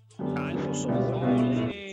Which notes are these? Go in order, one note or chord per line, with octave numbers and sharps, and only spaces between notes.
F#2 D3 G3 B3
F#2 D3 G3 B3
C#2 B2 G3 B3 E4
C#2 B2 G3 B3 E4
A2